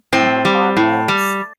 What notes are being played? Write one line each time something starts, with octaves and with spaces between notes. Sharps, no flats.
A2 C4
G3
A2
G3